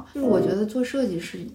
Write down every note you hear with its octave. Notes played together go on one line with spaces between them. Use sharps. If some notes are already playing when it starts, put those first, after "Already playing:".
B2 G3 A#3 D4 F4 D#5